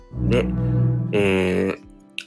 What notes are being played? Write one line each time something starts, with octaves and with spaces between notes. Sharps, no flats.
B1 E3